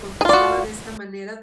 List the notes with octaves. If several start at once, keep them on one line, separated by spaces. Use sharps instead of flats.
F4 F#4 G#4 D5